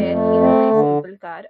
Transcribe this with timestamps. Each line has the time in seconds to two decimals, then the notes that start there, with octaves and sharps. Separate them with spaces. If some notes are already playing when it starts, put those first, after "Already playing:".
Already playing: F2
0.11 A3
0.41 C4
0.70 D3